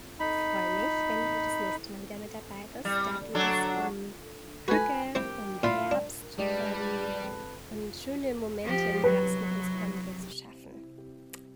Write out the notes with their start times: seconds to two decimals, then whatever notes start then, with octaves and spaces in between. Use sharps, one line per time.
0.20 D#4 B5
2.85 G3
3.35 F#3 D4 A4
4.68 A3 F#4 B4 G#5
5.15 C4 E4 G4
5.63 A#2 E4 F4 F5
5.91 D4
6.38 G3 G#3 G4 B4 D5 A5
8.63 F3 G4
9.04 F#3 B4